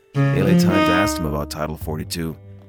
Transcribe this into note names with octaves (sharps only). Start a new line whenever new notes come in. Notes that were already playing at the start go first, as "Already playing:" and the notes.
C#3
F3
D#4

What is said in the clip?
The LA Times asked him about Title 42,